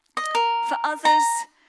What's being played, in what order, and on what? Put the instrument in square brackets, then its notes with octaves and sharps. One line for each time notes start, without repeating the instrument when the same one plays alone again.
[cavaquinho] D#5
A#4
A#5